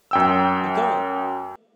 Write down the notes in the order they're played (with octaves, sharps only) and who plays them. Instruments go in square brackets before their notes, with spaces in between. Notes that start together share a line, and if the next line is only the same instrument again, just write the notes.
[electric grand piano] F#2 G5 E6